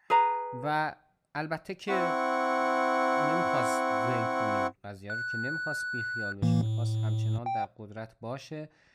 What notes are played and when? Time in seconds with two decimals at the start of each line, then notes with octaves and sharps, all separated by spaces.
0.10 G#4 B4 A#5
1.88 C4 E4 F#5 C#6
5.10 F#6
6.42 A2 E3 A#3
6.63 A2
7.46 G5